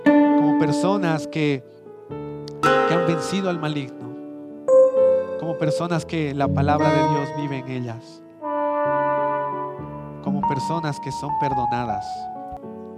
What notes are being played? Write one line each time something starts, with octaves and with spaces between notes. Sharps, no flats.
D4
C4 G#4 A#4 E6 F#6
C5
F#2 D3 F#3
D#3 D#4 A#6
D4 B5
G3
A#5
A5
G#5
F#5